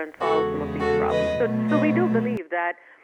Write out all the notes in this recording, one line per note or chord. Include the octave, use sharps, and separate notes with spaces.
E2 C#3 G#3 F#4 A4
F#4 A4
B4 D#5
B2 F#3 A3
B4 D#5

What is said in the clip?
and solve some of these problems. So, so we do believe that